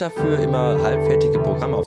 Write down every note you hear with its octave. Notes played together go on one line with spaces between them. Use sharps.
A4
E2 D3 G3 B3 G4
G4
A4
G4
E2 D3 G3 B3 B4
A4
B4
E2 C3 G3 B3 B4
A4